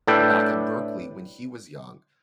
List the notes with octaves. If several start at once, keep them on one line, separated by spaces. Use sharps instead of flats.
A2 D4 A4 B4 G5